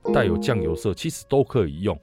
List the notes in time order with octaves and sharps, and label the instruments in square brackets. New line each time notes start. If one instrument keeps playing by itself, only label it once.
[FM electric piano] G#3 F4 G#4 A#4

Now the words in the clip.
带有酱油色，其实都可以用。